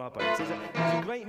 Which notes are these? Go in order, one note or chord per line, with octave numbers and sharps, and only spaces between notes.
A3 F4 B4
G#2
A#2 E3 A#3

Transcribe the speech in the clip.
our brains. There's a, there's a great